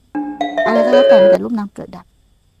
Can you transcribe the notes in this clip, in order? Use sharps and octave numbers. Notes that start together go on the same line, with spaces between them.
D4
D4 F5
E5
F#4
D5
A4 C#5
C#5
F4